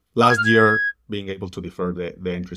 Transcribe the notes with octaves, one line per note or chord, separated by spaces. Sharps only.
D#6
G#6
F6
G#6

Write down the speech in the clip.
last year being able to defer the, the entry.